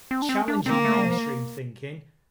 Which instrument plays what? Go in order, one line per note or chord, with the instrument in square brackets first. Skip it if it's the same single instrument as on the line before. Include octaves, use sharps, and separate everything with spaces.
[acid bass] C4
D4
C4
D4
[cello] A#3 [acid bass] C4
[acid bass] A3
G3
F3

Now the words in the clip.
challenging mainstream thinking,